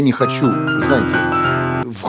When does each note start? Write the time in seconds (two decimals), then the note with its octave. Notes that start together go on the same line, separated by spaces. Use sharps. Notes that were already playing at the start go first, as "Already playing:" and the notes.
0.20 C3 D#6
0.44 E6
0.51 D#3
0.67 F6
0.82 F2
0.90 F#6
1.13 F2 F#6
1.32 E6
1.44 C3 F6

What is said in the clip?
не хочу, знаете, в